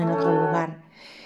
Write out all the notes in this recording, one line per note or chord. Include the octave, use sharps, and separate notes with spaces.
A3
C#4
A3
C#4
F#4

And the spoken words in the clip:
En otro lugar.